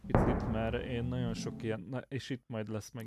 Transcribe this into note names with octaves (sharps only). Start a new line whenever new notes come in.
D1 D#2 G3
D#2 G#2 G3
C2 A3
D#2 C4
B2 F3 F#3
C#3 F3 A3 C4